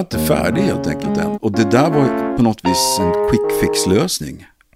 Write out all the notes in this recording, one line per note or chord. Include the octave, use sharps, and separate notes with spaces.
D#2
C#3
G#3
C#4 F4
A3
C3 A#5
G#3 G#4
D#3